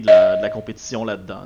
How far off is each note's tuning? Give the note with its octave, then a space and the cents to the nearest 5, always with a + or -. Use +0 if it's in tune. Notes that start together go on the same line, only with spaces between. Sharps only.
D#5 +25